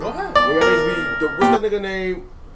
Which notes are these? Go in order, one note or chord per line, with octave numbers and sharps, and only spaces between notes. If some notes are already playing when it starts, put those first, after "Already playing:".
Already playing: F2
D5
A#4
A#2 G4